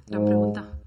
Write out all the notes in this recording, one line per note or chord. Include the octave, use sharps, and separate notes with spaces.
G#2